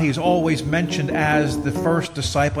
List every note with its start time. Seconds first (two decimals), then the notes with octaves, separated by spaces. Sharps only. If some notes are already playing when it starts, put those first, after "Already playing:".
0.25 D#2
0.47 D#2
0.68 D3
0.90 F#3
1.10 D#2
1.32 D#2
1.54 D3
1.75 F#3